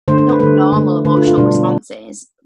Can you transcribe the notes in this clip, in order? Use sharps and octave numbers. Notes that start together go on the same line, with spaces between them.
D3 A3 C5
C5
B4
D3 A3 B4
D3 A3
D3 A3 B4
F4
F4
B2 G3 D4
D4